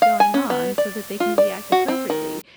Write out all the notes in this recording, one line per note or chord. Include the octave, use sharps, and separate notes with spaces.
F5
G#5
C#4
B3
D5
F4
D5
F#4
C4
D#3